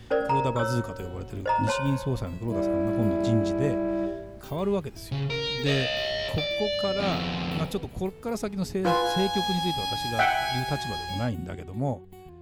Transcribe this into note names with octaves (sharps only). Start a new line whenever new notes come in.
C#4 A#4 C5 D5
A#5
C#5 E6
C5 D#5 A#5
C5 C#5 A5 C6
G3 E4
C#3
A#4
C#5 D#5
D5
F2 B3
F4 B4 G#5
E5 F#5 G5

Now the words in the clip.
黒田バズーカと呼ばれてる日銀総裁の黒田さんが今度人事で変わるわけですよ。でここからまあ、ちょっとここから先の政局について私が言う立場でもないんだけども